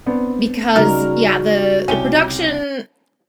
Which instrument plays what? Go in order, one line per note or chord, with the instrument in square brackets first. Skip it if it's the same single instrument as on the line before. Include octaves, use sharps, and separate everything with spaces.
[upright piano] B3 C4 D4
[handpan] C#3 G3 D#4 [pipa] A#3 A#4 [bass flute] F#4 [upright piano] F6
[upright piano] C2 G7 [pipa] C#4 G4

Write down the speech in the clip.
because yeah, the the production